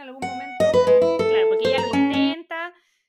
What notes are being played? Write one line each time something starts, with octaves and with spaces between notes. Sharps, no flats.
F#5
D#5
B4
G#3
E4
A4
C5
A#5
C#4
C#4